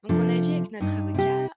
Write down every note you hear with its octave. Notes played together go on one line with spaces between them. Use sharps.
C3 F3 D4 F4 A4
G2 D#4
C3 G4